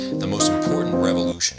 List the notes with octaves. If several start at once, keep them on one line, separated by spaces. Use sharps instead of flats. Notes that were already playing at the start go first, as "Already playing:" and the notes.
Already playing: G3 C4
D#3
D#4 F4
F3
C4